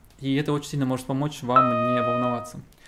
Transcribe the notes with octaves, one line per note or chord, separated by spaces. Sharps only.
D#5 E6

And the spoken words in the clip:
и это очень сильно может помочь вам не волноваться.